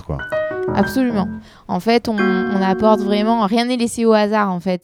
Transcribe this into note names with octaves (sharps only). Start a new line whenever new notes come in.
F#6
D#5
F#4
E1
G6
F1
A#3 F#4 G6